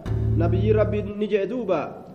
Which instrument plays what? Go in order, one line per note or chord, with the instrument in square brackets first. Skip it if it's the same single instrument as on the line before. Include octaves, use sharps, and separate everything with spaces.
[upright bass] A1 D2